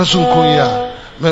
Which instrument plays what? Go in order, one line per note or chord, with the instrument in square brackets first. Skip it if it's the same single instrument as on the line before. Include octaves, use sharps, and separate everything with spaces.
[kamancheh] B3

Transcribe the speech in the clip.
nso nkɔ yi a